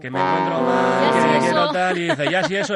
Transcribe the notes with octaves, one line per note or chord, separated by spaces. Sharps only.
F#2 A#5
C3 B3
A#3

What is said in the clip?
que me encuentro mal, Ya que si eso- quiero tal, y dice, ya si eso